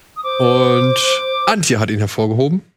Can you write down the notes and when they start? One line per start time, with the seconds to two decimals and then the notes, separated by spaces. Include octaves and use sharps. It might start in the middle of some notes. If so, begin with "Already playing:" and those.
0.17 D#6
0.24 C5 D6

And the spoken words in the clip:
Und Antje hat ihn hervorgehoben.